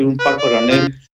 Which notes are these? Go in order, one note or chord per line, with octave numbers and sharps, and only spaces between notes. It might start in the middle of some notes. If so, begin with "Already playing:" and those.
B4
D5
F3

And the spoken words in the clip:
y un parque granel,